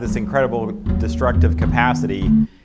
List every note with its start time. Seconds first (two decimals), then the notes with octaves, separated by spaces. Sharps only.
0.05 F#3 G#3
0.86 D#2 F#3
1.30 E2 D#3
1.62 D#3 B3
2.22 D3 A3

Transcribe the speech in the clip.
this incredible destructive capacity,